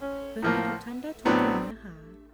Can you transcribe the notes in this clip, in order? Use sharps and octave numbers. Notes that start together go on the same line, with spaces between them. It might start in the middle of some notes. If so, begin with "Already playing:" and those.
Already playing: C#4
A2 F3 A#3
A2 F#3 B3 C4 D4